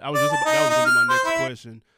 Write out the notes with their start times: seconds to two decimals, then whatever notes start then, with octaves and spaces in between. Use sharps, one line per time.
0.14 D5
0.31 A5
0.46 D#4
0.69 D#4
0.86 F6
1.09 C5
1.26 E4